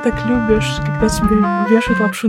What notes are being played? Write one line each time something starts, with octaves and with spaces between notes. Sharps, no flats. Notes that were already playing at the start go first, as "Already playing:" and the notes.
Already playing: D4
B2
A#2
B2
C3
D3
G#3 D#4
E3
F3
F#3 G#4
G3
F4
B4
F#3 C5